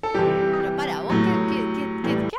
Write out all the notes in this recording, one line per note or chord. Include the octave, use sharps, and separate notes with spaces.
A4
C3 E3 G3 G4
A2 F#3
A2 E3 G3